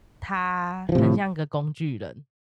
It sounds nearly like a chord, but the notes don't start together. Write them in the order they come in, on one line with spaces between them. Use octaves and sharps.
E3 F3 C3 A2